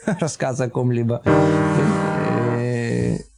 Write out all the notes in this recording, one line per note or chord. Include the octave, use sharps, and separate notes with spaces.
G2 D#3 G3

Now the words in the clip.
рассказ о ком-либо. Э,